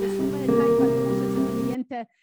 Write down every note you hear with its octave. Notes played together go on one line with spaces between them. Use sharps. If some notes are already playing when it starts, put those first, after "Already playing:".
Already playing: G3
C3
A#3
C3
G3
C3